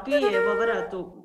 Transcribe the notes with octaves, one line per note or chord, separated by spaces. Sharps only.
D5
G#4
A#4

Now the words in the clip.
pieeja varētu,